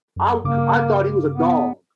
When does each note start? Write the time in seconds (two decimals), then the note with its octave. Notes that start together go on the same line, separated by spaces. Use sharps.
0.16 F#2
0.44 G2 C#3 A#3 D6
1.35 B3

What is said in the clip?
I I thought he was a dog.